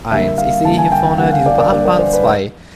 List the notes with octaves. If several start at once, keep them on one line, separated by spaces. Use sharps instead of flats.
D3 G3 A#3 E5
F5
D3 G3 A#3 A5
G#5
G5
G5
D3 G3 A#3 F#5
F5
D5
D5
D3 G3 A#3 D5
D5
C5
B4